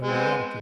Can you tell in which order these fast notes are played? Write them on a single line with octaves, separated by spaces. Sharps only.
G#3 C4 B3